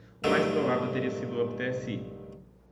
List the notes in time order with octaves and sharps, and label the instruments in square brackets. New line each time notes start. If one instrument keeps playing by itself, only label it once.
[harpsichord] G2 D3 D#3 F#3 A3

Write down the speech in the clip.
O mais provável teria sido o Up TSI.